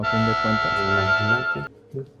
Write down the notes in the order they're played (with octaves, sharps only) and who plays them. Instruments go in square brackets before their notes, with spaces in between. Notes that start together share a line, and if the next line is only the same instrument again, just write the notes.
[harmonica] E5 A5 F6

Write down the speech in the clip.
a fin de cuentas. Imagínate.